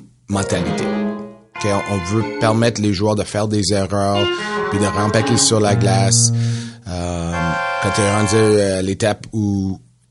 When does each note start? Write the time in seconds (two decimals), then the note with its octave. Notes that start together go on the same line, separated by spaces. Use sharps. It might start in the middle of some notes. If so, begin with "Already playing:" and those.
0.33 C2 A#4 C#5
0.53 D#3 F3 F#3
0.66 G#3 A#3 D#4 B4
0.78 A2 G4
0.93 G#4 E5
1.56 F4 B4 A5 C6 A6 C7
2.20 A3 D4 G#4 C5 C#7
4.14 F4
4.38 G#3
4.56 F#3
4.72 G#3
4.96 A3
5.19 C3
5.67 A#2
7.32 C5 C#5 F5 G5 A5 G6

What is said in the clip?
mentalité. On, veut permettre les joueurs de faire des erreurs puis de remplaquer sur la glace. Euh, quand tu es rendu à l'étape où